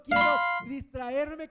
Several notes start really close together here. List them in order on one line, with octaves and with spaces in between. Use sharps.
F5 B5 C6